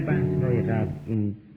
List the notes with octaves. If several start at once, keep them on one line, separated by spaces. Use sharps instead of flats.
F#2 D3 F#3